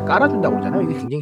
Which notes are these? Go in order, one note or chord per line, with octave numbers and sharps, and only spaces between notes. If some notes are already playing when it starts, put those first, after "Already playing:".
Already playing: G1
G2
B3
C3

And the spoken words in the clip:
깔아준다고 그러잖아요. 이게 굉장히